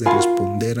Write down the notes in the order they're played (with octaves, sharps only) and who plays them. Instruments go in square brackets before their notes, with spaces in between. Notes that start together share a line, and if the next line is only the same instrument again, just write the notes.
[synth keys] F4 [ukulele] A#4 F5 G#5 B5
[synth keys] F#4
F4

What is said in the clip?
de responder